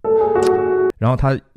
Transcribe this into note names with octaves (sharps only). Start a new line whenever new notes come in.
A4
G#4
F#4